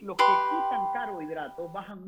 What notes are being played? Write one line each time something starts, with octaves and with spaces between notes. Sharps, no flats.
G4 B4 C6